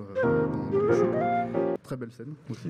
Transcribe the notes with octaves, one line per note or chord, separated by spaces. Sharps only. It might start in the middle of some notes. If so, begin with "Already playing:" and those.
C5
F2 C3 D#3 A#3 A#4
G4
G#4
A#1 A#2 F3 C4 G4 A#4
G#4
F4
D#5
F5
F3 A#3 C#4 G4